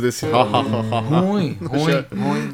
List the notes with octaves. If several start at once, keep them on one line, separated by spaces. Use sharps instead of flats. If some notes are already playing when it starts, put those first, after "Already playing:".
D#3
C3
G#2
C#3
A2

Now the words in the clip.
desse ha ha ha ha. Ruim, ruim, ruim.